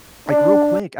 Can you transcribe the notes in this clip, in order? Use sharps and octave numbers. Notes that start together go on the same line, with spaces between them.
D4